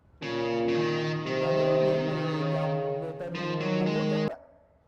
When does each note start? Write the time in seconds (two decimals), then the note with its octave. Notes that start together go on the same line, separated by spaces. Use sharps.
0.22 A#2 C#3
0.68 C#3
0.75 D#3
1.26 C3 D#3
2.31 C#3
3.34 D#3 F3
3.60 F#3
3.87 G#3